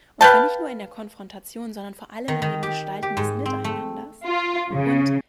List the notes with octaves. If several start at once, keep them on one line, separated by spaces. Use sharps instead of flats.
B4 F5 G5 A5
D#3
D#3
G4
G4
G#2
C4
A3
F4
C#3